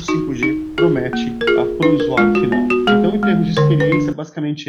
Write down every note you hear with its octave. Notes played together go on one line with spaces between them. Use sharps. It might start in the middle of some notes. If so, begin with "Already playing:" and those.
D#4 F#4
D#4
F4 G#4
A#3
A#4
F4 G#4
D4 B4
A#4
G#3 F4
F#4
B3
F#4
G#3 G#4
G#3
D3 A#4
B4
D4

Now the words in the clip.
5G promete para o usuário final. Então, em termos de experiência, basicamente